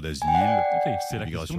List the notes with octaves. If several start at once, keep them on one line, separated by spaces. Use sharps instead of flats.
G#5
G5
F#5
D5
G5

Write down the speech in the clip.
d'asile. C'est la question